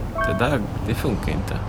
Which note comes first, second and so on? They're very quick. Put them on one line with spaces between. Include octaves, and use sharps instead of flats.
E5 C#6 G6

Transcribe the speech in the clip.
Det där, det funkar inte.